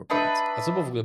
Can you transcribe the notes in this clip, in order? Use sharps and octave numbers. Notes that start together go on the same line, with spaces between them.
D4 D#4 B4 E5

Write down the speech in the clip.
okolicy. A co było w ogóle